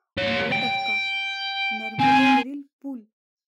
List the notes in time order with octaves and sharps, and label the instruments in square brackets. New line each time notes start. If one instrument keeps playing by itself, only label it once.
[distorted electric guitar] G4 C#5
G5
[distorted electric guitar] C4 [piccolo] G#5